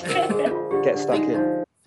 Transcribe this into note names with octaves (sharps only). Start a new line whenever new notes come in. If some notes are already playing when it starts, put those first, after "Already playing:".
Already playing: F3
D3 A#4
G#3 G#4
F3 F4
D3 G4
D3
G#3 D#4
F3 D#4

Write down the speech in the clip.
Get stuck in.